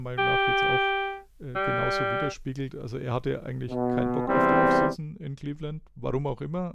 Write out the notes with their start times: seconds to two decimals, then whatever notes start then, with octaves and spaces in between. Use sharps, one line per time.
0.18 G4
1.55 G3
3.70 B2
4.27 E2 C3 G3 C4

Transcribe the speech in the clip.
Meinung nach jetzt auch äh, genauso widerspiegelt. Also er hatte eigentlich keinen Bock auf die Offseason in Cleveland, warum auch immer.